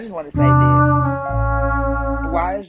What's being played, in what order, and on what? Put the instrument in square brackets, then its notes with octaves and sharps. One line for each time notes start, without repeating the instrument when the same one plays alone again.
[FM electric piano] E2 C3 [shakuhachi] D4
[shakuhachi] C#4
[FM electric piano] A1 F5